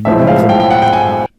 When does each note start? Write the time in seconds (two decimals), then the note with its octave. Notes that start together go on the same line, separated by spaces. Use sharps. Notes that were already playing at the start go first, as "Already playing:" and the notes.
0.05 B1 A2 F3 G#3 E5
0.27 F5
0.49 G5
0.60 G5
0.71 F#5
0.82 G5
0.93 G#5